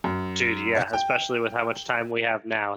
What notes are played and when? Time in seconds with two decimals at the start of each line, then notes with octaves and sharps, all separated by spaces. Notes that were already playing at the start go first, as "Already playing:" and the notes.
0.04 F#2
0.93 G5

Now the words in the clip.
Dude, yeah, especially with how much time we have now.